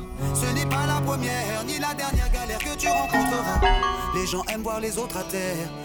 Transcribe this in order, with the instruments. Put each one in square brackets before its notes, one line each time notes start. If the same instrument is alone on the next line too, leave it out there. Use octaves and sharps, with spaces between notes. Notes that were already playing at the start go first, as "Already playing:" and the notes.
[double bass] F#2 C#3
[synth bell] F5 E7
C4 G#5 A#6
G4 F#5 A#5 G#6 F#7
C#6 D6